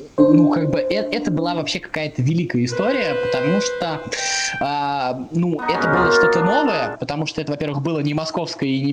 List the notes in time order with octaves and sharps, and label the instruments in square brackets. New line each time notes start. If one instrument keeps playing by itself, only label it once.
[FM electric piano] D4 C5
[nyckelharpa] B4 C5
G5
[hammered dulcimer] B3 D#4
B2 G#3 C#4
A#3 D#4 F4 F#4
D4
G#4 A4